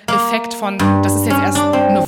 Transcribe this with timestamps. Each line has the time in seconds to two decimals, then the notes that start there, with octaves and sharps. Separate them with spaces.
0.08 A#3
0.79 G2
1.30 C#4
1.55 D4
1.73 C4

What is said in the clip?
Effekt von, das ist jetzt erst eine